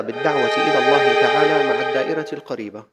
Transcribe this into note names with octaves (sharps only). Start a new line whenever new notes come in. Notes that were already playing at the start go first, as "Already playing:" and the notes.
G#4 A4 D#5 G5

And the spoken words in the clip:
بالدعوة إلى الله تعالى مع الدائرة القريبة